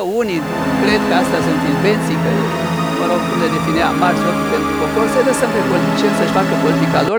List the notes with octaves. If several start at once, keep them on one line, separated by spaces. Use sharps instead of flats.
E2 C#3 E3 G#3 C4 A5
F2 C#3 E3 A3 A#5
D#6
D#6
D6
D#2 D#3 G#3 C#4
D6
A5
C3 E3 G#3 C#4
E5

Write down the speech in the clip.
unii cred că asta sunt invenții, că, mă rog, cum le definea Mars, opii pentru popor, să-i lăsăm pe politicieni să-și facă politica lor,